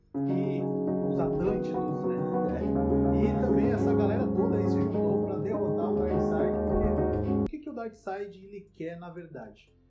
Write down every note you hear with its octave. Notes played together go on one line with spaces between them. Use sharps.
C#3
F#3 D#4 G#4
C#3
F#3 D#4 G#4
C#3
F#3 D#4 G#4
C#3
F#3 D#4 G#4
D#3
F#3 B3 F#4
D#3
F#3 B3 F#4
D#3
F#3 B3 F#4
D#3
F#3 B3 F#4
D#2
C#3 G#3
D#2
C#3 G#3
D#2
C#3 G#3
D#2
C#3 G#3
G#2
F#3 C#4 G#4
G#2
F#3 C#4 G#4
G#2
F#3 C#4 G#4
G#2
F#3 C#4 G#4
D#3
G#3 D#4 G#4
D#3
G#3 D#4 G#4
D#3
G#3 D#4 G#4
D#3
G#3 D#4 G#4
D#2
D#3 G#3 D#4 F#4
D#2
D#3 G#3 D#4 F#4
D#2
D#3 G#3 D#4 F#4
D#2
D#3 G#3 D#4 F#4
G#2
G#3 C#4 F#4